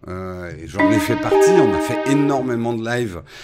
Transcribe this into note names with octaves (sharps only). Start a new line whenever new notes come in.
D4 D#4 D#5
G4 G#5